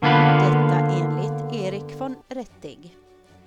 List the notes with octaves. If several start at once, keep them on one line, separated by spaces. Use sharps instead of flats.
D3 A#3 B3 F4 B4